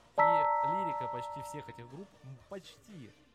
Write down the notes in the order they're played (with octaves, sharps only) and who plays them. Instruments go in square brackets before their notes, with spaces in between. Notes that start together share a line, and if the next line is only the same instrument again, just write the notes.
[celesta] D5 A5 A#5 E6 B6